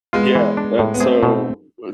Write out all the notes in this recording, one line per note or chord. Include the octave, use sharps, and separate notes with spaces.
G#3 B3 F4
E3
D4
A2
B3
A3 C4 G#4
B2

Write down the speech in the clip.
Yeah. Uh, so